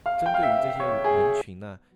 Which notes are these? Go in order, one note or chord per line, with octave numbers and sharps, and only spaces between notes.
F5
G5
F5
E5
C#5
G#4